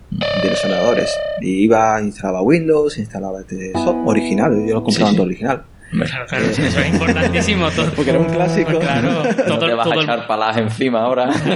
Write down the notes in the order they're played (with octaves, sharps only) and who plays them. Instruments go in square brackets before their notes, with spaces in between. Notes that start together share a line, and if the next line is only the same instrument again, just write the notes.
[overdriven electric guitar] D5 D#5
[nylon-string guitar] B3 E4 B4 D#5 G#5
[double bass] F2
E3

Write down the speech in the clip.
de los ordenadores. Y iba, instalaba Windows, instalaba este software original, yo lo compraba Sí, sí. todo original. Claro, claro, eso es importantísimo. Todo, Porque era un clásico. Pues claro, No todo, te vas todo a el, echar palas encima ahora.